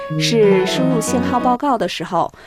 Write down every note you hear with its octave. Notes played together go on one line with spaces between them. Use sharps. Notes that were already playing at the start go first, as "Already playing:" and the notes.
Already playing: C#5
D#3
F#3 B4
A4
F#4
E4
E3 D#4
C#4
F#2 B3
C#4
D#4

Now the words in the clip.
是输入信号报告的时候，